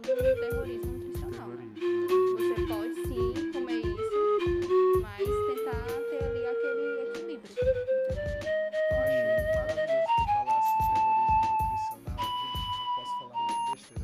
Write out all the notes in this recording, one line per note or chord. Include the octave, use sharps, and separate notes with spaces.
C5
B4
C5
A#4
F4
E4
F4
F#4
F4
F4
E4
F4
F#4
E4
F4
E4
F4
A4
G#4
F4
F#4
G4
G#4
A4
A#4
B4
C5
B4
C5
D5
D#5
D#5
D#5
E5
A#5
G#5
A5
B5
A#5